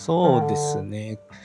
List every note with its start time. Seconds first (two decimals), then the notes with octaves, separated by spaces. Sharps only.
0.23 F3
0.32 D#3
0.42 D3